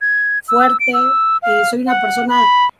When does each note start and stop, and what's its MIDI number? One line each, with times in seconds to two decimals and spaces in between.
0.01 0.39 92
0.48 0.77 88
0.80 0.90 98
0.94 1.37 88
1.42 1.70 77
1.86 2.27 78
2.29 2.66 83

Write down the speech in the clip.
fuerte, eh, soy una persona